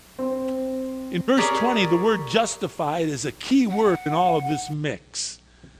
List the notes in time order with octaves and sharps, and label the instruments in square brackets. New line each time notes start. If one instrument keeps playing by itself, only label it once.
[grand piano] C4
[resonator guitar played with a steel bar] G4 G#4 A#4 C#5 D5
[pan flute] F#5